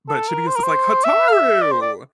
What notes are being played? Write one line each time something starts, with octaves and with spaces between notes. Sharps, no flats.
A4
A#4
C5
A#4
C5
E5
F5
E5
D5
C5
D5